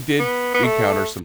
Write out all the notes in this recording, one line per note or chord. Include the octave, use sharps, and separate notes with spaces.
B3
B3
A3
A3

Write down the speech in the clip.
did encounter some